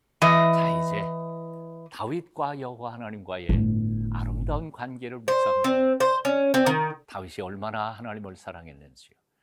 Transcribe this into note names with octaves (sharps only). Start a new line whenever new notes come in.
E3 D#5
G1 A2
C5
C4
C5
C#4
C4
D#3